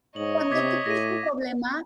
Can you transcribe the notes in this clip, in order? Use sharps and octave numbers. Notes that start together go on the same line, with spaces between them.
G#2 C#5 D#5 F#7
C3 D6 G#6 B6
A2 A#6 D#7